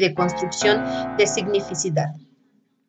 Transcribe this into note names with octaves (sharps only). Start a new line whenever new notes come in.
D2 C5 G#5 A#5 C#7
A#1 C#3 C4 E5 F#5 F#6